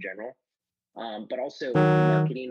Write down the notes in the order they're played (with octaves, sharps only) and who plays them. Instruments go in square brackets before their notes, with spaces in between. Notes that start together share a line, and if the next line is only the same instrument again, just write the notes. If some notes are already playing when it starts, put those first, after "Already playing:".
[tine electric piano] D#3 [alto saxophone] F#3